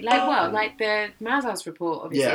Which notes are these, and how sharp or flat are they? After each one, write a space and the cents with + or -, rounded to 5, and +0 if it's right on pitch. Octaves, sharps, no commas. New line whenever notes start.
C#4 -15 F#5 +35 D#6 -20